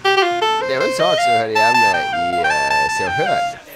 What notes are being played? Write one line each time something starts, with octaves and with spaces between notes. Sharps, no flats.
G4
G4
F4
A4
C5
C5
D#5
F5
A5
A5
G5
F5
F5
G5
A5
A5
A5
G5
F5